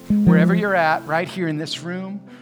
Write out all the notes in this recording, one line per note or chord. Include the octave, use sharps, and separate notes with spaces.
G#3
F3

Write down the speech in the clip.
wherever you're at, right here in this room